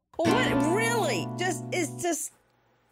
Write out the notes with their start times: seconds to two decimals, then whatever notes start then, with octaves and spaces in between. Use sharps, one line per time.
0.25 B2 A3 B3 D4 F4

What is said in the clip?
Well, what really just is just